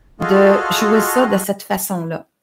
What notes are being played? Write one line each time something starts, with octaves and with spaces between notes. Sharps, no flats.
F4 F#4 G#4 A4 D#5 F5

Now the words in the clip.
de jouer ça de cette façon-là